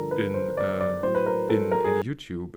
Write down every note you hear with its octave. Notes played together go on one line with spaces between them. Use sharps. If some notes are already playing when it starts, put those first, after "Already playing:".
Already playing: G2 D3 F3 A4 A#4
B4
C5
D5
D5
A2 F#3 C5
B4
A#4
A4
A#4
G#4